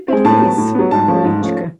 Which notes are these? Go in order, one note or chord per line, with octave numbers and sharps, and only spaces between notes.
G#3 C4
A2 A5
F#3 B3
A2
F#3 B3
G#2 A5
F3 A3 C#4
G#2
F3 A3 C#4